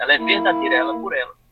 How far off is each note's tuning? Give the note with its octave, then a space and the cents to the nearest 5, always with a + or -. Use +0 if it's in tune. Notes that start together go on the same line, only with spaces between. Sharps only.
A#3 -10 E4 +0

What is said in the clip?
Ela é verdadeira, ela por ela